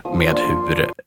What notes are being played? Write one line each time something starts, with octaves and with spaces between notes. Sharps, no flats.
F3 D#6
C6
A#3 D4 F4 C6